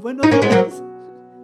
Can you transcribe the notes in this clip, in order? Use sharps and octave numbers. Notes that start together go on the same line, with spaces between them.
D#4
A#3 C#4
G#3 B3
F#3 A#3